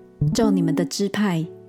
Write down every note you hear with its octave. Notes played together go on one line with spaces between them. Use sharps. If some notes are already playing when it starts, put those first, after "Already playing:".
D3
D#3
A3
A#3
C#4